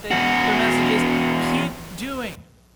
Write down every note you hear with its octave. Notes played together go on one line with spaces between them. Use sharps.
E2 F#4